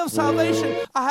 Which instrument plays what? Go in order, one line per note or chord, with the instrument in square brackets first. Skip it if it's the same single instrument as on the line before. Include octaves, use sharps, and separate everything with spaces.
[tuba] A2 [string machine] F4 A#4 C#5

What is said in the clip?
of salvation, I